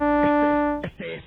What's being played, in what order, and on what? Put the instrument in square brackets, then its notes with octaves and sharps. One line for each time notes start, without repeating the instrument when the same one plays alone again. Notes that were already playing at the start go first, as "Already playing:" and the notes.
Already playing: [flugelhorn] D4